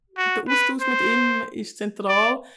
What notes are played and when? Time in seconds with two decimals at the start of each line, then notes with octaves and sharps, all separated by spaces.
0.17 F#4
0.48 B4
0.81 C5
2.08 D5